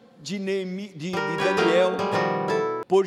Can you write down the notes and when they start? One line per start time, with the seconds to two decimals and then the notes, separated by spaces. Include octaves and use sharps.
1.13 G3 A#4
1.38 D4 G4 B4 C#5
1.57 F#3 A3 A#3 D#5 F5 G5
1.99 G3 G#3
2.12 B2 D#3 F3 G3 F#4
2.48 E4 A4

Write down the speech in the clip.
de, Neemi, de, de Daniel por